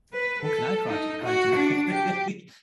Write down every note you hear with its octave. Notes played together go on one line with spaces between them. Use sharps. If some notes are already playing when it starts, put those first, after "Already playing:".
B4
A4
D#4
F#4
D4
G4